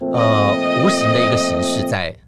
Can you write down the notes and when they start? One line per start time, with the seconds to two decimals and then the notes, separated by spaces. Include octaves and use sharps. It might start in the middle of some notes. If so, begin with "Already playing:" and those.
Already playing: A#2 F3 A3 C4
0.16 D#5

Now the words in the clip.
呃无形的一个形式在。